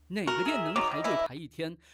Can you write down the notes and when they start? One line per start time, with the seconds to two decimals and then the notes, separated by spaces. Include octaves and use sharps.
0.27 F#4 A#4
0.46 G#4 E5
0.76 D#3 F#3 A#5 D6
0.91 G3 D#5
1.04 E3 E4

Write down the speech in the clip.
哪个店能排队排一天？